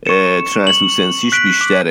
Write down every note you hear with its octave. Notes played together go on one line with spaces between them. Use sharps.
C#6 C#7 E7
F#7
F#6 B6 D7
D6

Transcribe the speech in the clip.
ترانسلوسنسیش بیشتره.